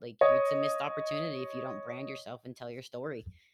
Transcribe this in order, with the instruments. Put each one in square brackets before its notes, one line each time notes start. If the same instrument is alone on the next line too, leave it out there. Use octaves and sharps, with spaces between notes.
[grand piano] C#5 D#5